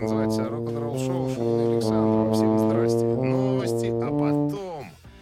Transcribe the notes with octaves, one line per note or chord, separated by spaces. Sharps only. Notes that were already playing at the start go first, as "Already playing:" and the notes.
Already playing: A2
A#2
C3
A#2
A2
A2
A#2
C3
A#2
D3